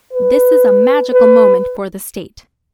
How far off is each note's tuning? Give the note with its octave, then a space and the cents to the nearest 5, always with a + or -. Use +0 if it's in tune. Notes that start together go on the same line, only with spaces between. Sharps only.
B4 +15
B4 +25